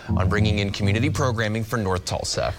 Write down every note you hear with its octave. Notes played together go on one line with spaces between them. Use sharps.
F2 A2
E2 G2
F2 A2
G2 B2